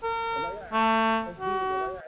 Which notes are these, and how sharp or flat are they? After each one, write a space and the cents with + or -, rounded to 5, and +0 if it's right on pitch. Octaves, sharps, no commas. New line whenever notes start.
A#4 -35
A3 +25
F#4 +35